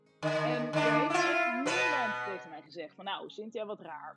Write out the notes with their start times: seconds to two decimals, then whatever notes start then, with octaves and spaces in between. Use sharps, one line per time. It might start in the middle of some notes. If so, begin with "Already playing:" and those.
0.22 D3
0.73 D3 D4
1.10 E4 F4
1.66 B2 B3 B4